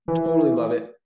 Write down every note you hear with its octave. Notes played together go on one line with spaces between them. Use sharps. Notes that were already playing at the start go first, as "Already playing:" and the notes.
E3